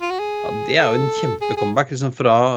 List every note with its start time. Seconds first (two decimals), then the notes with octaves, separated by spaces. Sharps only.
0.01 F4
0.10 F#4
0.19 G#4
0.80 A4
1.41 G#4
1.57 G#4